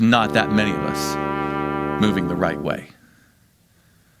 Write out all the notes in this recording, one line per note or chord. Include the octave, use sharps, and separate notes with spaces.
D2 G3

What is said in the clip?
not that many of us moving the right way.